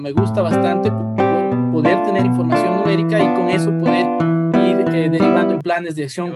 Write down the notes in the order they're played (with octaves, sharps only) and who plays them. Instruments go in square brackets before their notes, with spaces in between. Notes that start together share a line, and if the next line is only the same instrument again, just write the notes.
[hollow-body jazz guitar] A2
G3 C4 G4
A2
G3 C4 G4
B2
A3 D4 F4
B2
A3 D4 F4
E3
B3 D4 F4
E3
B3 D4 F4
E3
G3 B3 E4
E3
G3 B3 E4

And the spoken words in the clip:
me gusta bastante poder tener información numérica y con eso poder ir eh, derivando en planes de acción.